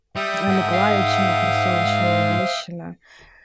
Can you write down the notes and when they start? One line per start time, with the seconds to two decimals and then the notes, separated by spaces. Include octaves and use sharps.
0.16 G3 E5 G5 D#6
0.48 G#2 F#5
0.73 F5
2.02 C5